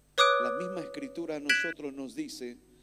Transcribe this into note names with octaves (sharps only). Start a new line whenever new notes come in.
B4 C#5 D6 D#6 F#6 D7
F#6 G#6 B6 D7 E7 F#7